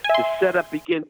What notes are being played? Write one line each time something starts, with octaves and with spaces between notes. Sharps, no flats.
G#5
E5
C6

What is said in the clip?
The setup begins.